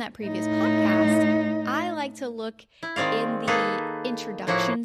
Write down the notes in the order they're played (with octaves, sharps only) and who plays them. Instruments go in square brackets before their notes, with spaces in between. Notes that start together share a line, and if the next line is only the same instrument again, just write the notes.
[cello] A2 D#4
[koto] E4
D#3 G#3 C4 D5 F5
A#3 D#4 G#4 A4 B4
A2 F3 A#3 E4 F#4